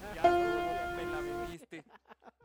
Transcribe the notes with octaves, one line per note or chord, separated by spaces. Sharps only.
F4